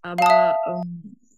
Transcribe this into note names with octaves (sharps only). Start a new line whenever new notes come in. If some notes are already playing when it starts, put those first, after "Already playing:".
E5 F5 A5 D#6